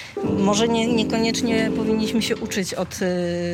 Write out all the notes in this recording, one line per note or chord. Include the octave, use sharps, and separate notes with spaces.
G4
F2 D#3 G3 C4 A4
F2 D#3 G3 C4
F2 D#3 G3 C4 A4
A4
A4